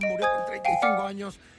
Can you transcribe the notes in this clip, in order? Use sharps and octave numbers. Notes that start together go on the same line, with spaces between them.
D#5 D7
C5 G#5 D#6 G#6
F5 G5 G#5
D5 F#5 D6 F6 C#7